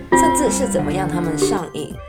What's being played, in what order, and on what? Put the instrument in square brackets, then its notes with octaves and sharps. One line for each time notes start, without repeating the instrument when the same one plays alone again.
[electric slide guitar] C4 [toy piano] F4
[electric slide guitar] G3
D3
D3
[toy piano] G4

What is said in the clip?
甚至是怎么让他们上瘾。